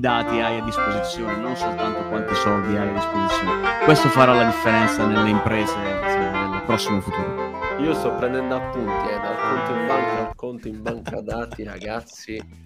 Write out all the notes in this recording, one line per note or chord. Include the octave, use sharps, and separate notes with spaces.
D4
A#2
D4
D4
C4 D5 F5
F3
F3
E4 C5 E5
F3
F3 F4 A4
E4 F4 A4
F3
A2
C4 G4 A#4
A2
A2
G3
E4
E4
E4 C5 E5
G3 A4 C5
A#3 G4 A#4
G3 F4 A4
E4
A#3
A#3 F4
E4
A#3
D4 C5 E5
G3 C5 E5
C3 A#4 D5
E3 E4 G4
C3
E4
E3
D4
G3
E3
D4 F4
E3 F4
G3 F4 A4
C3 A4 C5
C3
A4 C5
G3
C4 A4 C5
E4
A4 C5
G3
C3 F4 A4
G3
G3
C3
C4
G3
A#3 E4 G4
A#3
E3
A2 G4 A#4
E3
A#3
A2 F4 A4
A2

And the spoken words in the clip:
dati hai a disposizione, non soltanto quanti soldi hai a disposizione. Questo farà la differenza nelle imprese insomma, del prossimo futuro. Io sto prendendo appunti, eh, dal conto in banca al conto in banca dati, ragazzi.